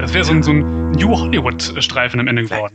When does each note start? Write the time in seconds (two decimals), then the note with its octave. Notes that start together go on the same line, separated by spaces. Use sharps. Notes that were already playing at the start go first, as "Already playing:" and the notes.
Already playing: E2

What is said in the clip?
Das wäre so ein, so ein New Hollywood-Streifen am Ende geworden.